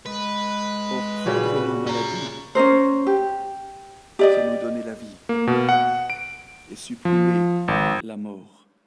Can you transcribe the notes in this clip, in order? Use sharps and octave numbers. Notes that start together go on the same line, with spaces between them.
G#3 B4
A#2 C#3 G3 F#4
C#4 A#5
C#4 D#4 A#4 C5
G4
G4 D5 D#5
A#3
B2
F#5
D7
F3
G#1